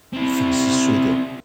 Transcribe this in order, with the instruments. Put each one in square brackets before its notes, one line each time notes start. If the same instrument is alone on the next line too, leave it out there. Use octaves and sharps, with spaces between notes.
[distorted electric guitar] C4 E4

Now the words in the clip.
法师说的